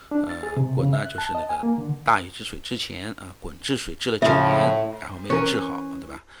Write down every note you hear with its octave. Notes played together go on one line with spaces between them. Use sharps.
D4
A6
G#4
C3
C#3
E5
F#6
A5
D#5
G#5
A#3
D3
A2 C#3 F3 E5
E3 C#4 A#4